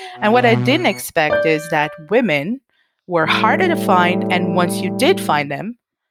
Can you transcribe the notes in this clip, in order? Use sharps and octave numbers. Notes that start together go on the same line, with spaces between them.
B2
C#7
D5 G6
A2 G3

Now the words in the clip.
and what i didn't expect is that women were harder to find and once you did find them